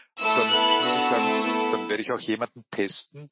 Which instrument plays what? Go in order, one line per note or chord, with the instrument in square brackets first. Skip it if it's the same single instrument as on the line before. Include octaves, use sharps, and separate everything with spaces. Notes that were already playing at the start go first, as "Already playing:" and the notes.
[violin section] A3 E4 A4 E6
B3 E4 A4 F#6
B3 D4 F#4 A4 E6
A3 C4 E4 A4
B3 E4 A4